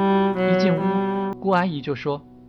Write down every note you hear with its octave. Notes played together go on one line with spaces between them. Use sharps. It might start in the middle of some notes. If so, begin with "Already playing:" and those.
Already playing: G3
F#3
G3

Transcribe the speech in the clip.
一进屋，郭阿姨就说